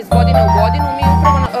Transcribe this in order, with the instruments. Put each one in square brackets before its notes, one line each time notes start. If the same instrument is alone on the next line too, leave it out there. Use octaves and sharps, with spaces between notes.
[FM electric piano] E2 E3 G3 D5 F5
E5 G5
A#5
F5 A5
F5 A5
E2 E3 G3 G5 A#5
A5 C#6